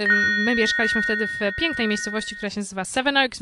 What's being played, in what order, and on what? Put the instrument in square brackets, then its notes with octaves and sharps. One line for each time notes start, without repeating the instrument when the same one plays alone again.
[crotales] F#6 A#6